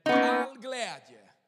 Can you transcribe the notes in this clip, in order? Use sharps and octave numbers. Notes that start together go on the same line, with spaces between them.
A#3 B3 C#4 D#4